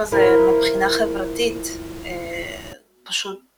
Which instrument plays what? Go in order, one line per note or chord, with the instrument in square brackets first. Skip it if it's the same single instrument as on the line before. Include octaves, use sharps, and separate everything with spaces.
[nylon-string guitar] F3 E4 A#4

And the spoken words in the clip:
הזה מבחינה חברתית פשוט